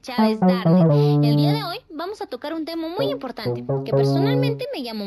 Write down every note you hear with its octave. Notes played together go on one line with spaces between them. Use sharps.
A3
F#3
E3
F#3
E3
D3
C#3
B2
C#3
C#3